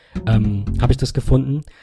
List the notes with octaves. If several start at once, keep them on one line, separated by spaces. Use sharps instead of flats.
F3 F#3
G3 B3
C#3
F1
C#3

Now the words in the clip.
Ähm, habe ich das gefunden.